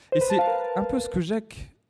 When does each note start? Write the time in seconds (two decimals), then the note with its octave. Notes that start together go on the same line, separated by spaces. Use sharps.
0.12 C5
0.21 B4
0.30 A5
0.39 F5
0.47 A#4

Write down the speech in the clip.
Et c'est un peu ce que Jacques